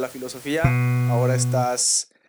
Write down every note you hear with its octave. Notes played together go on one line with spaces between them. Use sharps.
B2